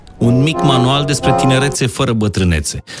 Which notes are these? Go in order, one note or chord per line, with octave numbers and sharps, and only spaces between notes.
F#2
C#3 F3 C4 F4
F#2
C#3 F3 C4 F4
F#3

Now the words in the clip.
Un mic manual despre tinerețe fără bătrânețe.